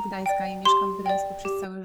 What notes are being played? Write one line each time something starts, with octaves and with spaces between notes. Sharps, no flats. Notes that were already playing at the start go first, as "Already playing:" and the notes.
Already playing: A#5
D5 G5
G4 C6
D5 G5
G4